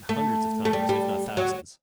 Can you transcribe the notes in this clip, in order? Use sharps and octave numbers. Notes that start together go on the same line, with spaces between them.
A3
A3
G3
G3
F#3